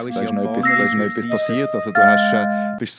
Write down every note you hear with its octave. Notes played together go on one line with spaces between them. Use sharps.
A#3
E6 A#6 C7
D#5
G#3 F5 F6 A6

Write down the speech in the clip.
Frau ist da ist noch etwas, da ist Japanerin, noch etwas passiert. Also du hast, äh, bist